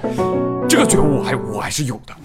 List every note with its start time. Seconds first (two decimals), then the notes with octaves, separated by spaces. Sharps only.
0.03 B2 A3 A4
0.18 F#3 F#4
0.32 B2 C#4 C#5
0.62 B2 B3 B4
0.76 A3 A4
0.91 B2 G3 G4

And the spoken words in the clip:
这个觉悟还我还是有的。